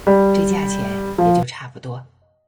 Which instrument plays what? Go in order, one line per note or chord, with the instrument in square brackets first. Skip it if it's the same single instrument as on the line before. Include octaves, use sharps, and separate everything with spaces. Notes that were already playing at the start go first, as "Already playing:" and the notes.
[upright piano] G3
F3